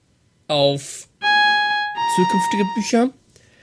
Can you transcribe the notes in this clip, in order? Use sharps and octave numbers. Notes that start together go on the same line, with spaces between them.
G#5
A#5